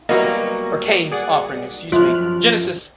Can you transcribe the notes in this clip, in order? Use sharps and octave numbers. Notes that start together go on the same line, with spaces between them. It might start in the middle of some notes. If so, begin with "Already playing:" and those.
F#3 G3 A#3 B3 F#4 D#5 A#5
G#4 D5 F#5
F#2 F3 F4 F6 F#6